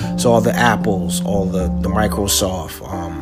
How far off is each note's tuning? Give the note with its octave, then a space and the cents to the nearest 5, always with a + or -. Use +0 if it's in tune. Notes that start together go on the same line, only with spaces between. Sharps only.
F3 +25